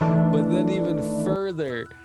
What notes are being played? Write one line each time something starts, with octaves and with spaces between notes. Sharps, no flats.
D#3 E3 A3 D4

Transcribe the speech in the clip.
But then even further,